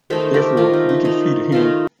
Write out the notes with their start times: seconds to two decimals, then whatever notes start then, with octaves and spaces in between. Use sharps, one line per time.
0.10 D#3 A3 D#4 A4 C5
0.34 G4 A#4
0.57 D#3 A3 D#4 F4
0.73 D#4
0.89 D#4
1.05 D#3 A3 D#4
1.52 D#3 A3 D#4 F4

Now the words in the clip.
Therefore, we can flee to him